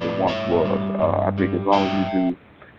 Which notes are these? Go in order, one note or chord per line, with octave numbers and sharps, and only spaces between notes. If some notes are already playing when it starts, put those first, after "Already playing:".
Already playing: A2 B4 D5
G2 C#5 E5
G3
G2
G3
G2 E5 G5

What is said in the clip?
it once was. Uh, I think as long as you do